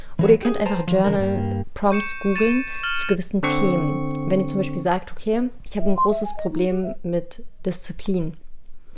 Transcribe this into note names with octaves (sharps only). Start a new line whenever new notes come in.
E3 F#3 F#4
G4 G#4
B4 C5 G5 A5 A#5
E3 F3
C#3 E3 F3 G#3 D4 A#4
G2 A#3 G4
C#6 G6 C#7 E7
A6 D#7 E7
F6 A6 F#7
D3 C4 C#6
E5
C6
E5
G#5
D#5
D#4
G4
E5